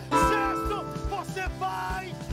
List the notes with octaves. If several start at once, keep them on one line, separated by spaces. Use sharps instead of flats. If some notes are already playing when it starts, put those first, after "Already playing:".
D4 E4 A4 A#4 C5 D5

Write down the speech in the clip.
Sexto, você vai